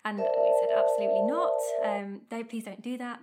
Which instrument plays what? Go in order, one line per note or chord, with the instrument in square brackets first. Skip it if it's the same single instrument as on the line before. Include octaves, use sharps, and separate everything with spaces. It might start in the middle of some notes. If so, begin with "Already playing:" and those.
[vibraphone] A#4 C5 D5 E5 A5